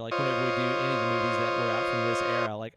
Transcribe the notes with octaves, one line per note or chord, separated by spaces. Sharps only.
F4 C5 C#5 D#5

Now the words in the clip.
Like whenever we do any of the movies that were out from this era, like